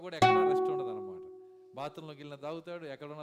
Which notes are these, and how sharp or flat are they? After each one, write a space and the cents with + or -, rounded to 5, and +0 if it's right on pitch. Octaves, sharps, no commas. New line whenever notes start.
F#4 +10